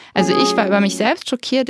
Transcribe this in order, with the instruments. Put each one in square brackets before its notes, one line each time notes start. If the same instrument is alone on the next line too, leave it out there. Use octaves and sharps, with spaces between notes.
[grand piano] F#3 A3 C#4 F4 [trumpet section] G#4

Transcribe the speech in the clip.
Also ich war über mich selbst schockiert.